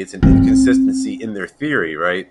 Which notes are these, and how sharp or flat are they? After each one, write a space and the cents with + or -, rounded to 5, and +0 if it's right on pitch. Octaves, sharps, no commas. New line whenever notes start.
C4 +20